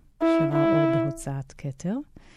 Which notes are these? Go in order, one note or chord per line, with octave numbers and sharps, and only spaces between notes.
E4
E4